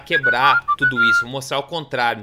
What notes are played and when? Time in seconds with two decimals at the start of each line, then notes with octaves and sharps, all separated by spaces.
0.13 G#6
0.23 F#6
0.42 D6
0.53 F6
0.68 D6
0.82 F#6
0.97 F6